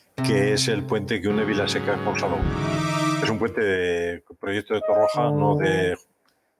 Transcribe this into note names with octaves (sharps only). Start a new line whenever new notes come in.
C3
G#2 C#3 F#3
D3 E3 D#4 E5 D6
D#5
D3
E3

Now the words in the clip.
que es el puente que une Vilaseca con Salou. Es un puente de proyecto de Torroja, no de,